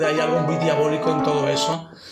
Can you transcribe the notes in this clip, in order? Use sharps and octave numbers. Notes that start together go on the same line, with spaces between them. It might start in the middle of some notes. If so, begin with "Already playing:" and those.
G#4
B3
D#5
C#5
A5
A3
C5
C4
C#4
A5
D5
A3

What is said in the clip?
Hay algo muy diabólico en todo eso.